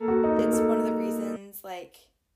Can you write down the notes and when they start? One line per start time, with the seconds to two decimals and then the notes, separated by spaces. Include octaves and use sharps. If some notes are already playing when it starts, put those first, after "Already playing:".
Already playing: A#3 A4
0.08 F#4
0.24 D#4
0.38 A#3
0.53 A4